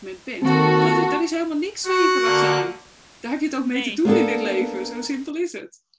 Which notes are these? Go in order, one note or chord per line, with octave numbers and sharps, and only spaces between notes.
D#3 A#3 C4 F#4 A4
F#4 F#5 C#6
D3 A#3 F#6
A#3 B3 D4 A4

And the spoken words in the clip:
moment bent. Dat is, daar is helemaal niks zweverigs aan. Daar heb je het ook mee nee. te doen in dit leven. Zo simpel is het.